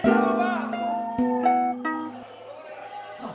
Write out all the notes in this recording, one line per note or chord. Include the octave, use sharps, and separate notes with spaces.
A3 B3 D4 G4 A#4 E5
F5
B3
E4 F#5
D#4